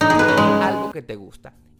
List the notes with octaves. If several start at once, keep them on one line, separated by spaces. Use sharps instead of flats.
D#4
G#4
B4
C#4
G#3